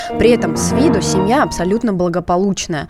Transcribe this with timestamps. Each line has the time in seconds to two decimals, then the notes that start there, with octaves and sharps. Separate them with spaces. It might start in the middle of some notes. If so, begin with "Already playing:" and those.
Already playing: F5
0.10 D#3 A#3
0.24 A#2
0.39 G3 A#3
0.55 F2
0.69 C3 G3 A#3
0.85 D#2
1.00 D#3 A#3
1.15 A#5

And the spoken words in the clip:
При этом с виду семья абсолютно благополучная.